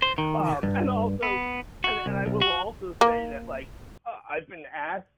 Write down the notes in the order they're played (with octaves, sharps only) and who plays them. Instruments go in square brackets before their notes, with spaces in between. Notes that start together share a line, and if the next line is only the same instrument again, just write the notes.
[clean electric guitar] C5
D#3
G2
B3
F#4
C2
B1
F#4
[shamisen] A#3